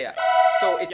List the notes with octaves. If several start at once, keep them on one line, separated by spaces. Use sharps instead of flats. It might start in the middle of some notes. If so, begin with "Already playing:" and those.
E5 F#5 B5